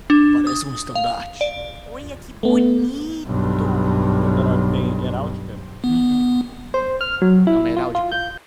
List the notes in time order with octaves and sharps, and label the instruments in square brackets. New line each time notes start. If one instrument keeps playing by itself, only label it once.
[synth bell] D4
D#6
F5
D5
[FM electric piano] A3 B3
[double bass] B1 G2
[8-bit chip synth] B3
[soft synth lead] C5
F6
F#3
E4
F4
F4
G6